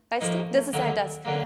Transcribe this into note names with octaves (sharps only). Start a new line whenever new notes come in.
A2 F3 A#3 D#4
D#2 D3 F#3 A#3
D3 F#3 A#3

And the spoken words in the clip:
Weißt du? Das ja. ist halt das. Ja.